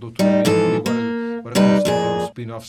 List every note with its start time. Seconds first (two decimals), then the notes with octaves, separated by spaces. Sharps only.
0.19 G3 D#4
0.45 G#2 E3 F3 A4
0.86 A#3
1.55 C3 G3 D#4 B4
1.85 F2 A#2 G#4